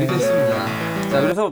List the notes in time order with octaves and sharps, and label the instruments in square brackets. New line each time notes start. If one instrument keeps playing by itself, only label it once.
[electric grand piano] B2
[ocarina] B4
[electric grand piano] A3 [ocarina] C#5
[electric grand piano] B2
A2
A1
E3
G3
[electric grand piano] A2 [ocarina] C#5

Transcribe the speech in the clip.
네. 했습니다. 자, 그래서